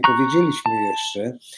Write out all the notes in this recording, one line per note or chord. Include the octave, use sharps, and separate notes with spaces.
A#5 C#6 F#6
A5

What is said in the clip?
powiedzieliśmy jeszcze,